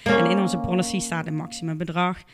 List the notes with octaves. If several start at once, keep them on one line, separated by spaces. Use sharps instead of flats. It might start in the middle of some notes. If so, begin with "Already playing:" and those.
A#3 C#4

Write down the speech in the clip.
En in onze policy staat een maximumbedrag.